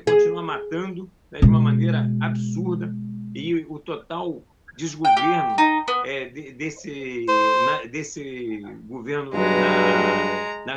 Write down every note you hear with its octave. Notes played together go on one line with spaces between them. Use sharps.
G#4
B2 G#3
G5
G4
D#4
B3
C5
G2 F#3 G#3 B4 A#5